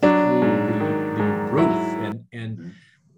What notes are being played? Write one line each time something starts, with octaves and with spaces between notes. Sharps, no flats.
F#3 D4
G#2
D#3
G#2
F#3 E4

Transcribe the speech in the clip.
through the the roof. And and mm-hmm